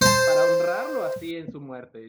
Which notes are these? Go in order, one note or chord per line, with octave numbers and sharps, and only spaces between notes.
C5 A5